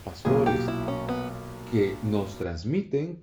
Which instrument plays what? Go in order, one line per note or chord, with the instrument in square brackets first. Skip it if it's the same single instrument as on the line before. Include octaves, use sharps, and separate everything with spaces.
[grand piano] B1 A#2 A#3 [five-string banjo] G#4
[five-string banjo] G4
E4
C#4
B3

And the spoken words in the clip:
pastores, que nos transmiten,